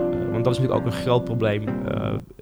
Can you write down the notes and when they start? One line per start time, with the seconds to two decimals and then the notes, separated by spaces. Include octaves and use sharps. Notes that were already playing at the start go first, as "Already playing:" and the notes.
Already playing: C2 C3 F3 D4 F4
0.73 C2 C3 F3
1.67 C2 A#2 G3 C4